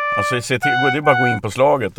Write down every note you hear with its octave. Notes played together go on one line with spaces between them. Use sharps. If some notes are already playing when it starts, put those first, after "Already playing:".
Already playing: D5
F#5
F#5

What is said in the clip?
Alltså se till, det är bara att gå in på slaget.